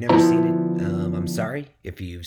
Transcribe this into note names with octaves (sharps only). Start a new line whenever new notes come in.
D3 F3 B3 E4 C5 A#5